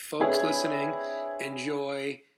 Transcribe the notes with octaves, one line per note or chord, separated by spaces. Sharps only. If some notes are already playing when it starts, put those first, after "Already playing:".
C4 D4 E4 G#4 B4 C#5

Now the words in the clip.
folks listening enjoy